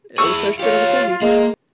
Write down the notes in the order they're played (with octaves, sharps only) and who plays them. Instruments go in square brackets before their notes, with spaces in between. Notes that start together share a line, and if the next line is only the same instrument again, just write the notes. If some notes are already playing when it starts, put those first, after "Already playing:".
[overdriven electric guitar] E4 G#4 [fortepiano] C#6 E6
[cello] F4 [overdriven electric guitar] G4 C#5
[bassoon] G#3 [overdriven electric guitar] A#3